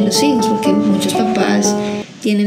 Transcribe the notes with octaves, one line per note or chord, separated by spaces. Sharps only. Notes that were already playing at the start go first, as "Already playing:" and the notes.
Already playing: F#3 A3
A4
A4
D4
F#3
F#4
G#3
G#3